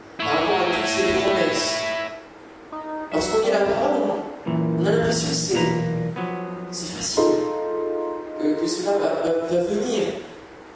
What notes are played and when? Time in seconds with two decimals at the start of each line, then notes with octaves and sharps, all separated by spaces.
0.20 E4 C#5
2.72 D#4
3.11 F#3 E5
3.43 G3 C4 G4
4.46 F#2 A#2 E3
5.53 B1 E2 A#2 A#3 B4 A#5
6.16 F3 F#3 B3
7.17 D#4 F4 G#4 A4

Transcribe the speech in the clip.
par rapport à toutes ces promesses? Lorsqu'on lit la parole, on a l'impression que c'est, c'est facile, que, cela va venir.